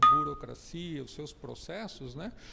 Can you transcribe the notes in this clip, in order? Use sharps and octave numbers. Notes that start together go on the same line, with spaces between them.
D#6